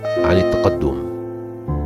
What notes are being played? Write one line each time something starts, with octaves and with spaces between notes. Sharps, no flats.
D#5